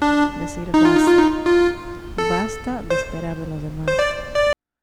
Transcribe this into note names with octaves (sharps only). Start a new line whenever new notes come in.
D4
D#4
F4
D#4
F4
D#4
F4
A4
C5
C5
D5
D5